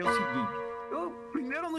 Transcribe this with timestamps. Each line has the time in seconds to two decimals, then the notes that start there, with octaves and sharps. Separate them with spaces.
0.04 A#3 C#5 B5 D6 F#6 B6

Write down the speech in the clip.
é o seguinte. Eu, primeiro, não